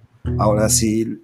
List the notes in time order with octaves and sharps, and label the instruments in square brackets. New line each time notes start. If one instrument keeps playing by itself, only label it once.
[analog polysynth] E2 B2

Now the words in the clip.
ahora sí.